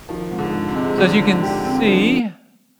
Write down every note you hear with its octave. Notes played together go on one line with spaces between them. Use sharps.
D#3 F3
G#2
D3
G#2
C3
G#3
D3 G3
G#2
G4
C4
D3 F3